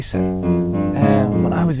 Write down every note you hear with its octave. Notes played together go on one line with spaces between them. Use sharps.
F#2
F2
G2
G#2
F2